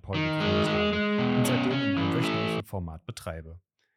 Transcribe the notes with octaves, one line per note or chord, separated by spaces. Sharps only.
D#3
G#3
G#3
G#3
B2
C#4
C#4
E3
A3